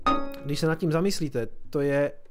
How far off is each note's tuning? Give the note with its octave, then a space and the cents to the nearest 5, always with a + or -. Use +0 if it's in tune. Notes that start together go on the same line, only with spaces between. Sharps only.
C#4 +0 D#6 +0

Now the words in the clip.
když se nad tím zamyslíte, to je,